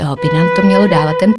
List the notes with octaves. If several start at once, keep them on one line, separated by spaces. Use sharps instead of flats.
B4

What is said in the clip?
uh, by nám to mělo dávat ten